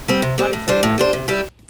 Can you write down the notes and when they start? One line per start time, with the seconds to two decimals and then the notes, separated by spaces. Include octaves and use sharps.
0.08 G3 C4
0.22 C3
0.38 G3 C4
0.53 A2
0.68 G3 D4 C5
0.83 A2
0.98 G3 D4 C5
1.13 C3
1.28 G3 E4 G4